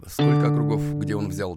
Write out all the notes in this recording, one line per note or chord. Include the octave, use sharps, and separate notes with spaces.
D3 D6